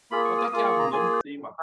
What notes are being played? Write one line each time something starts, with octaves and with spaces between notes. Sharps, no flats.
A#3 F4 G#4 B5
C#6
D#6
A#3 F4 G#4 D#6
C#6
A#5
A#3 F4 G#4 G#5